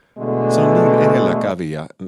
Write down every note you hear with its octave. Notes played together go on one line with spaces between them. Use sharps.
B2 D3 E3 G#3 A3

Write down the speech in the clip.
se on niin edelläkävijä.